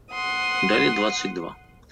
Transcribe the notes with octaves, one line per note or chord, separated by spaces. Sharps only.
F#5 C6 D#6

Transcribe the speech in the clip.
дали 22.